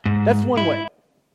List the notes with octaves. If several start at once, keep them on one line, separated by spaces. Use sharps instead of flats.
G#2
E4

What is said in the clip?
That's one way.